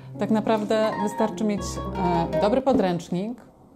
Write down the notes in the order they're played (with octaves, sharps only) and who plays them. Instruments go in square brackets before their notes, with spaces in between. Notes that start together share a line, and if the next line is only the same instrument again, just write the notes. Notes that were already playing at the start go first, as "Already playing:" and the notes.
Already playing: [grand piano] C3
C#4
D#4
G#3
[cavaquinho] C6
A#5
[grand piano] C4 [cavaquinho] G#5
[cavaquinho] A#5
G#5
[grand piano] F3
[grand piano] C2 [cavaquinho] C#5
[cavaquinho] C#5
[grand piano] G3
[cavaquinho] A#4
A#4
[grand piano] C4 [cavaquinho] G#4
[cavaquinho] D#4
[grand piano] G3